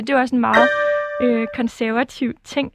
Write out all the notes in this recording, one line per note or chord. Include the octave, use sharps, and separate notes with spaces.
D5 G6 A#6